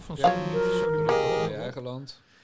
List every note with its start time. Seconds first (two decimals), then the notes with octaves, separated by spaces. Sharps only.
0.24 F3 F#3 C#5 D5 F5
0.53 A#4
1.09 A#3 G4 G#4 D#5